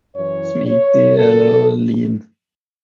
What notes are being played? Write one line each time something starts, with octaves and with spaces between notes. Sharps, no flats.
F#2 E3 C#5
C#5
F#2 C#3 F#3 A4